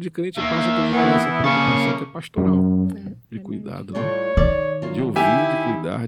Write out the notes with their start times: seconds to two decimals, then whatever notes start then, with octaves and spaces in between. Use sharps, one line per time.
0.37 D#3 A#3 E5
0.93 E3 B3 E4
1.44 C#3 A#3 A5 C#6
2.38 F#2
3.95 A2 G3 F4 C#5
4.37 D#3 D5
4.82 F#3 F4
5.16 B3 D#4 E4 G4 E5 F#5 G#5